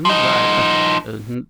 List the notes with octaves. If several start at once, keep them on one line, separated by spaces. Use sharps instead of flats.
F3 D#4